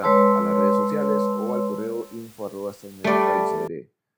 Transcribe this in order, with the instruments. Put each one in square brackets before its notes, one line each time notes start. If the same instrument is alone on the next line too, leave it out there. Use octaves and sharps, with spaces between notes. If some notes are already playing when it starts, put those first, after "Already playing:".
[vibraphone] G#3 B4 C#5 A5 C6 E6
[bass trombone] G3 [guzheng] A3 D5